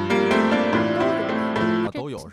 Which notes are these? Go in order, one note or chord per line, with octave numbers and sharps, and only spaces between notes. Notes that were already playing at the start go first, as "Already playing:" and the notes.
Already playing: G2 F3
G3 A#3
A3 C4
A#3 D4
A2 E3 D4 F4
C4 E4
A3 C4
A2 F3 A3